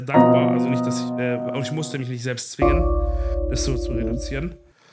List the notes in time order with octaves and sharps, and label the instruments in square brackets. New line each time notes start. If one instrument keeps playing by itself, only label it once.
[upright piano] B2 F3 C5 D#5 A#5
[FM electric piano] G#1 C#2 D#4 F4 C#5 D5